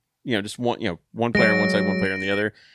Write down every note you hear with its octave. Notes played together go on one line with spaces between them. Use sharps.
F#3 G#3 A#6 D7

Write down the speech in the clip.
You know, just one you know, one player on one side, one player on the other.